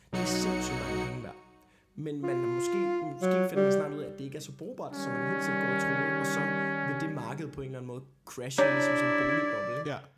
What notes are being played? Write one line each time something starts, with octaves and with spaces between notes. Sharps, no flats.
B1 F#3 D#4 F#4 C#7
F4
F#3
G3
D#3 G3 C#4
D4 E4 G4 C#5 D5 A5 A#5